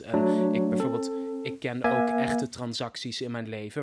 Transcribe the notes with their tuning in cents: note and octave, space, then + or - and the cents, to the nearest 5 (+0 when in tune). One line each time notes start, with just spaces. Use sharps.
F#3 +0 A3 +0 D4 +0
C4 +40 A4 +15
A#3 +30 E5 +0 G#5 +0